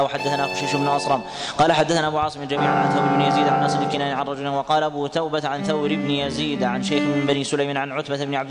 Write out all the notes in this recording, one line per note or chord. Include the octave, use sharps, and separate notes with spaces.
F#2 A5
D3 F3 G3 A3 A#3 C#4
G3
D4
D#2
G3
D4